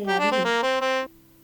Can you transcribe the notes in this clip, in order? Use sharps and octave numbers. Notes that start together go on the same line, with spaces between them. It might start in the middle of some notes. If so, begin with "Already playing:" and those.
G4
D4
C4
A#3
C4
C4